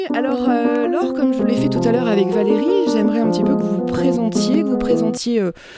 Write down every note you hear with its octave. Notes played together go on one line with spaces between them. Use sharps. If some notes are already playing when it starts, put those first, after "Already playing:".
D4
B3
D4
D4
F4
C4
C4
G#3
C3
F3
F3
F#4
A#4
D4
A#4
D4
D4
F3
G#3
F3
B3
F3
F3
G#3
G#3
B3
E3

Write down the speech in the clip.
Alors, euh, Laure, comme je l'ai fait tout à l'heure avec Valérie, j'aimerais un petit peu que vous vous présentiez, que vous présentiez euh,